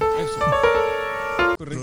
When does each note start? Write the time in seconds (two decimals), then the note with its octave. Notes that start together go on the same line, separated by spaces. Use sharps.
0.01 A4
0.41 D5
0.52 C#5
0.63 A#4
0.75 A4
1.39 F4